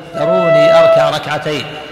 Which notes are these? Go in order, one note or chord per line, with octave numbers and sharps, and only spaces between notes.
E5